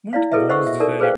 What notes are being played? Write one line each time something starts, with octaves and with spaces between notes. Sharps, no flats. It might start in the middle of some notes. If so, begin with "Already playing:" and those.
E4 D5 F5
G#4 A4 B4 D#5 E5
C5 D#5 F#5 C#6 E6
E5
D#4 A4 A#4 D5
G#4 B4 C5 F5 G5